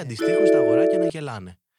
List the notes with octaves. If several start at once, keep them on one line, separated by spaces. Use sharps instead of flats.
E4 F#4 A4 D5 E5